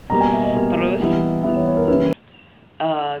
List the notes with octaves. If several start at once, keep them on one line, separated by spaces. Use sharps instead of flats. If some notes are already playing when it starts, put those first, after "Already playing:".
B2 G3 A#3 A#5
G#5
E5
D#5
B2 G3 A#3
E3 G3 B3 E4
E3 G3 B3 E4 E5
C#5
C#5
A#4
C#3 E3 G3 A#3 E4 B4